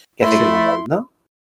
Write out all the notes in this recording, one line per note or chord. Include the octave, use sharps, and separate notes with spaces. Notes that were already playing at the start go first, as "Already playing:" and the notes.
A3 E4 E5 B5 C6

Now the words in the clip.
que hace sí. Grunwald, ¿no?